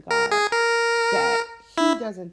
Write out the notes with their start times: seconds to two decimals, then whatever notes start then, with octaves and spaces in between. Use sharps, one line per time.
0.11 A#4
0.32 G#4
0.52 A#4
1.78 E4